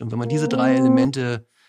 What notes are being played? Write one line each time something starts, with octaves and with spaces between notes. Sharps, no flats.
A#3
C4